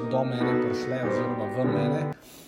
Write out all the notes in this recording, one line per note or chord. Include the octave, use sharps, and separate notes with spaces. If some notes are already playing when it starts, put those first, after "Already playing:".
Already playing: A#3 D#4 G4 A#4 D#5
B3 D#4 F#4 A4
G3 B3 D#4 G4 C5
D3 G3 B3